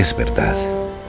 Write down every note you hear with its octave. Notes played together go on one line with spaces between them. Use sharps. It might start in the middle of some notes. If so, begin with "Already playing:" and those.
Already playing: A#3
G3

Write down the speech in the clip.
es verdad.